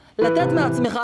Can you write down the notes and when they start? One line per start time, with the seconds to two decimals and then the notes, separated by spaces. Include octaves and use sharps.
0.21 E3 B4
0.40 C3
0.58 E3